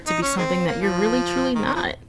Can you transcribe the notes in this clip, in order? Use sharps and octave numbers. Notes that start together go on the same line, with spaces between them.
D#4
C#4
D#3 G#3 C4
A#3
F3
D#3
D#3
F3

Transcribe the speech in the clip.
to be something that you're really truly not.